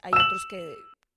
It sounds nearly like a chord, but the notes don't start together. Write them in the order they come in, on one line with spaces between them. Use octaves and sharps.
E6 E7 F#7